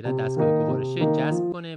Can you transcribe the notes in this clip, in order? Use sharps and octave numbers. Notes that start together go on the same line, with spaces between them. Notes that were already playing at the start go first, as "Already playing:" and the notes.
C3
D#3 A#3 D#4
C3
D#3 A#3 D#4
F3